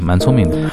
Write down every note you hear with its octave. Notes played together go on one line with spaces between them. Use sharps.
A3 D#4 A#4 D#5
D#3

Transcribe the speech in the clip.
蛮聪明的。